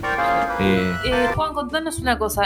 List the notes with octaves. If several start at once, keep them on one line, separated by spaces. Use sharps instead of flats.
A#4 C5 D5 G5 A#5 C#6
A#3 C#4 F4 G#4 C5 F5
A#3 B4
E5 F#6
F4 A#4 C5 A5 D6